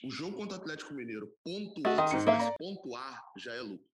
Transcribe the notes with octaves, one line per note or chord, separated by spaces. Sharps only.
A3 F#4 D#5
D#3 D#5 C6 D#6
G#2 D#4 C#7
A#3 E5 F5
D5 A#5